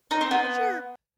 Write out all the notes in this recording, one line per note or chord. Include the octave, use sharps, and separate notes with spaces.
D#4
C4
B3